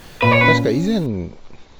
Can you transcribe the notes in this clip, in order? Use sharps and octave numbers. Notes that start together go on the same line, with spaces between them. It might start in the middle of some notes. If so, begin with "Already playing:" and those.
A#2 B4
C#5
C#4 B4